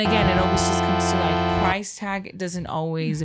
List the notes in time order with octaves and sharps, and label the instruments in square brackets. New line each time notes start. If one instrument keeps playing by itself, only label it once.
[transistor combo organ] F2 F3 E4 A4 F#5 G5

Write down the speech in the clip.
again, it always just comes to like price tag doesn't always